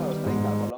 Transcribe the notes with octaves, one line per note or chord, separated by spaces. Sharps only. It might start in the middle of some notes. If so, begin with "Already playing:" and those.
Already playing: D#3 G3 B3
G#2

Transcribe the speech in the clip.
a los 30, por lo